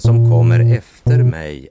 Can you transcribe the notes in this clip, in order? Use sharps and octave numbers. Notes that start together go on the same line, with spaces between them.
A#2
B2